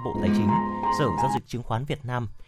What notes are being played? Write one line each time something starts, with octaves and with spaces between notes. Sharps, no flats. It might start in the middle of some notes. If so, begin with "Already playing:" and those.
Already playing: A#5 C6
G#2 F3 G#3 B3
A#5 C6
A#5 C6
G#5 A#5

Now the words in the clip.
Bộ Tài chính, Sở Giao dịch Chứng khoán Việt Nam